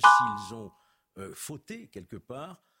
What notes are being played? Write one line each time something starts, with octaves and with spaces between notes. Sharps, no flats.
G#5 B5 C6 D6 F#6